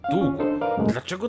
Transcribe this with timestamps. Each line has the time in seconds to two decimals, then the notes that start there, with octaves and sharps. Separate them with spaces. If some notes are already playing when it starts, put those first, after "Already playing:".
0.04 C#4 F5
0.20 D#2 C#4 F4
0.39 D4 D#4 A4 C5
0.61 A#4 B4 D5 F5 A#5
0.77 C2 F#2 A#2 C#3 G#3 A3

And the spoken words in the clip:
długu. Dlaczego